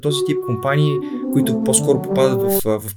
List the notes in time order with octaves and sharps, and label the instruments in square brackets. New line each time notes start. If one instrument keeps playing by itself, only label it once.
[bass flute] F#4
F#4
F#4
C4
D4
B3
C4
A3
A3
D3
F#3
G3